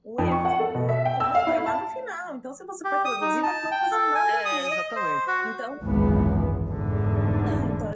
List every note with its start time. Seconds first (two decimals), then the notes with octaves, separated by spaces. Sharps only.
0.18 F2
0.32 C#6
0.45 F#5
0.60 A4
0.75 B2
0.89 E5
1.05 G5
1.20 E6
1.35 F5
1.47 E4
1.66 A5
2.85 G4
3.05 D#6
3.21 D#4
3.43 A5
3.71 G5
3.92 A4
4.15 G#5
4.45 D#6
4.71 D#5
4.96 C5
5.27 F#4
5.82 G#1 C#2 F#2 E3 G#3 B3
6.67 F1 E2 G#2 D3